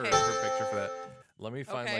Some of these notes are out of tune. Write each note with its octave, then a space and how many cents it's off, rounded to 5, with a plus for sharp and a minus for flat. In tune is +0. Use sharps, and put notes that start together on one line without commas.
C4 +0 A4 +0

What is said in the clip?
her her picture for that. Let me find Okay.